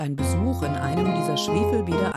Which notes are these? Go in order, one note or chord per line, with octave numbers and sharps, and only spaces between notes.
F2 C4
C3 F4
F4
G#4
G#3 F4
F2 G#4
G#3 A#4